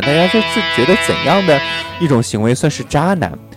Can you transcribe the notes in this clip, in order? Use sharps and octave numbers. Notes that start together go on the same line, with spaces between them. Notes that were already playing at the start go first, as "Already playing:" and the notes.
E4 B4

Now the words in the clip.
大家这自觉得怎样的一种行为算是渣男？